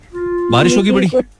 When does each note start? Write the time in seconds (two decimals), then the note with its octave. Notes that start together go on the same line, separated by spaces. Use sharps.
0.13 F4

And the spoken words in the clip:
बारिश होगी बड़ी।